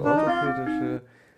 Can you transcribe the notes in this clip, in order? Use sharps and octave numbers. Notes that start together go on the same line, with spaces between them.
D4
D#4
C4 F4
C4
D#4